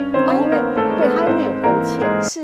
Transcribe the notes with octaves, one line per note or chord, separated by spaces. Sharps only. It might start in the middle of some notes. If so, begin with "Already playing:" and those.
Already playing: G2 C#4 C#5
D#3 C4 C5
A#3 B3 A#4
A3 A4
G#3
B3 B4
G#2 C4 C5
E3 A#3 A#4
G#2 G#3 G#4